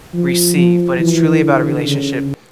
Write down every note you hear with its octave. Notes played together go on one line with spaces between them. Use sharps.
F3
F3
E3
D3
C#3